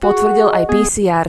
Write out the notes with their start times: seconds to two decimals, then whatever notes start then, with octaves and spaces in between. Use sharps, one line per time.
0.03 F#4 G#4
0.51 D#5
0.69 B3 G#4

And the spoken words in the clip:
potvrdil aj PCR